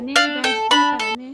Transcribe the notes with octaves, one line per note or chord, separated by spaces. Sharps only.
D4 F5
A4 G5
D4 B5
A4